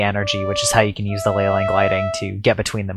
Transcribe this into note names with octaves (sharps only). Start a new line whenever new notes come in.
D5
E5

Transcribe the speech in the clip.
energy, which is how you can use the ley line gliding to get between them